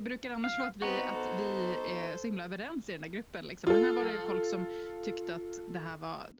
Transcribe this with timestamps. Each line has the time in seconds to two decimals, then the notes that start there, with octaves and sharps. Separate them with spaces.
0.44 F5
0.82 B3 C4 D#4 F#4 B4
1.11 A4 C5
3.67 F4 A4